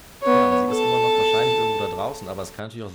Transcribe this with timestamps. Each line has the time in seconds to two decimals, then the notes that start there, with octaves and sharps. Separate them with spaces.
0.23 B3 C#5
0.69 A4 A5